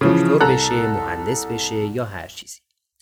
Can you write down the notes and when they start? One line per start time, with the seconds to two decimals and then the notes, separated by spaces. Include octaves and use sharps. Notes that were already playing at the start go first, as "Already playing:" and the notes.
0.01 C#3 E3 F3
0.41 C2 A4 A#5 F#6